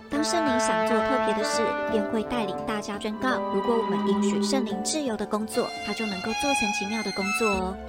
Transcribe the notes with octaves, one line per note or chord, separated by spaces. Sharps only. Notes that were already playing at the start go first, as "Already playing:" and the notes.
A3
A3
D4
D3
G#3 G4 B5
F5
G#5
C7
E6